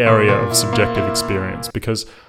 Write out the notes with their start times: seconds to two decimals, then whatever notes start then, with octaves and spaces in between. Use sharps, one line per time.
0.06 A#2
0.28 A#2
0.50 E4
0.73 A#3
0.96 E4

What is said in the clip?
area of subjective experience because